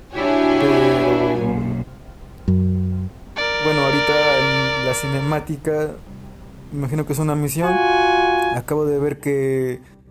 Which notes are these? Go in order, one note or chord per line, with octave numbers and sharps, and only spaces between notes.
D4 E4 F#4 G4 C#5 G#5
B1 F#2 A#2
F#2
A#4 D5
F4 F#4 G#5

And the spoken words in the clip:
Pero bueno, ahorita en la cinemática, imagino que es una misión. Acabo de ver que